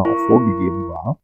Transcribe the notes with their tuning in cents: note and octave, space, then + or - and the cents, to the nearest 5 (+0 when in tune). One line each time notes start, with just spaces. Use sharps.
E4 +40 A#4 +0 C#6 +0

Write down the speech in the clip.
auch vorgegeben war